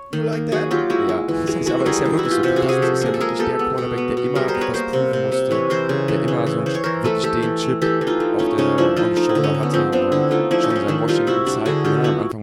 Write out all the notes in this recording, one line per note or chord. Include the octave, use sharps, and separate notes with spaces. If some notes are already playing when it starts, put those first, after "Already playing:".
Already playing: C#5
D#3
A#3
F#3 F#4 G#4
F#3 F4 G4
G#3 E4 F#4
G#3
E3
G#3
E3 E4 F#4
G3 G#4 A#4
E3
E4 F#4
E3
F4 G4
C3 F4 G4
F#4 G#4
C3
F#4 G#4
F3 G4 A4
A#3 G#4
A4
G#3 G#4 A#4
B3 G4 A4
B3
B2
B3
B2
G3 G#4 A#4
A#4 C5
B3
B4 C#5
A#3 A#4 C5
C3
C3
C3
E3 B4 C#5
E3 A#4 C5
C#3
E3
E3
E3
E3 C5
C#5
E3 A#4 C5
A3 A4 B4
A3 G4 A4
E3
A3
E3 G4 A4
E3
D#4 F4
A3
A3 C#4 D#4
C#3 C#4 D#4
F3 D4 E4
F3 D#4 F4
A3 D#4
E4
D3
C#4 D#4
D3
B3
F3 C4
B3 C4 D4
D3 D4 E4
A3 D#4 F4
F3 D4 E4
C#4 D#4
F3
C#4 D#4
D#3 D4 E4
G3 D#4 F4
C3 E4 F#4
G3 D4 E4
D3 F#4 G#4
D3 F4 G4
B3 E4 F#4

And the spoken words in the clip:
you like that? Ja, es ist aber ist ja wirklich so. Kirk Cousins ist ja wirklich der Quarterback, der immer was proven musste, der immer so ein, wirklich den Chip auf der on the shoulder hatte, ähm, schon in seinen Washington-Zeiten. Ne? Am Anfang